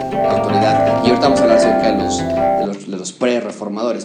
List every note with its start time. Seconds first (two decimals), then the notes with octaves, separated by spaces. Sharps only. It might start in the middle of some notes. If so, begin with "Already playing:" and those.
Already playing: C3
0.12 G3 A3
0.24 A#3
0.30 A2
0.36 A#3
0.49 A2 C4
0.62 C4
0.68 E3
0.74 D4
0.86 A#2 A#3
1.05 A#2 A#3
1.24 G3 C4
1.37 D4
1.44 G3
1.49 E4
1.62 G3 F4
1.81 F2
2.00 F2
2.18 E3
2.37 G3